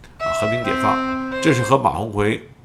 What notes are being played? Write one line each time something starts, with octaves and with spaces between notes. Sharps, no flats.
E5
C4
C5